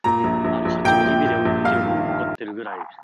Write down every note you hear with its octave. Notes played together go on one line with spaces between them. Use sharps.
A#2 A#5
A#1
A#1
A#1
A#2 G5
A#1
A#2
A#1
G2 F5
D#3
D#3